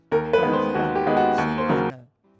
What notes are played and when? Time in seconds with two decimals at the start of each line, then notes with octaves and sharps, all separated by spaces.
0.11 D#2 A#4
0.33 B4
0.43 D#3 G#3 B3
0.53 C5
0.74 D#2 F#4
0.95 G4
1.06 D#3 G#3 B3
1.17 F#4
1.38 D#2
1.58 C5
1.69 C#3 F#3 A#3